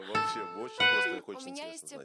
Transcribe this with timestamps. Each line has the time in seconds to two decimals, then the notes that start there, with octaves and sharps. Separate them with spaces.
0.15 A4
0.80 B4 F#5